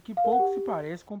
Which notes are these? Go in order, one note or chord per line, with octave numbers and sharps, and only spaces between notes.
F5
A#4
F#5
G4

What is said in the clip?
que pouco se parece com